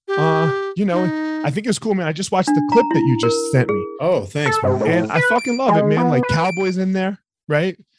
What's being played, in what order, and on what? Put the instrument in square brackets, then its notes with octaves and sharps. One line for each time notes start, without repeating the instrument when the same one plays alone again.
[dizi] G4
D#4
[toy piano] D4
A#5
E4
A#4
G#4
[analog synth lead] A4
C3
A2
B4
D7
G#3
B3
B4
D7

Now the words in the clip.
uh, you know, I think it's cool, man. I just watched the clip that you just sent me, Oh, thanks, my man. and I fucking love it, man. Like Cowboys in there, right?